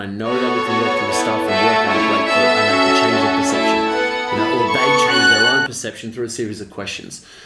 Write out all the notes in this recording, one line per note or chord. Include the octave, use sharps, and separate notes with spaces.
B3 F#4 A4 C#5
B3 F#4 A4
B3 E4 A4
A3 F#4 A4 E5
A3 C#4 E4 C#5
B3 A4 E5
C#4 F#4 A4
C#4 F#4 A4
A3 E4 A4 E5
B3 A4 F#5
B3 E4 A4 B5
B3 A4 C#6
C#4 F#4 A4 F#6